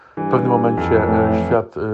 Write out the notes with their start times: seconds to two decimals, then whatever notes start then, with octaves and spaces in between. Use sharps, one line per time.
0.17 G2 E3
0.48 E3
0.77 F2
1.07 A2 E3